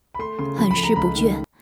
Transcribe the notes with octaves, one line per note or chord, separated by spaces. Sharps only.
B5
A3 C6
C#3 C6
F3 B5
B5
A3
A#5
C#2 B5
D#3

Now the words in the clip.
很是不倦，